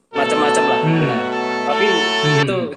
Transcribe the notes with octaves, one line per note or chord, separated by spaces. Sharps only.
B2 F#3 A3 A4
F#4
A4
A2 F#3 A3 A4